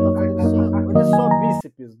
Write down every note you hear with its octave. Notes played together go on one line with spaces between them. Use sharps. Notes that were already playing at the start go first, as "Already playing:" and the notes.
Already playing: F#2 F#3 A#3 D#4 C#5
F#2 F#3 A#3 D#4
D#3 F#3 A#3 D#5
G#5
A#5